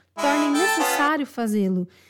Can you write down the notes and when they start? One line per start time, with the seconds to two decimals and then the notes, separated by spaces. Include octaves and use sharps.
0.18 G#3 E4
0.54 A4 G5 A5
0.80 B3 C#4 F4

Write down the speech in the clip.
tornem necessário fazê-lo.